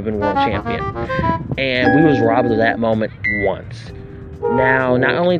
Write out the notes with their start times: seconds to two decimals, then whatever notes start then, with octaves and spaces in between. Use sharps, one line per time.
0.21 D4
0.35 C#4
0.52 G#2
0.65 A#3
0.79 G4
0.94 A#2
1.09 C5
1.22 E4
1.82 C#4 D4 B4 G5 G#6
3.24 B6 C7
4.43 G#4 A#4
4.85 E2 B2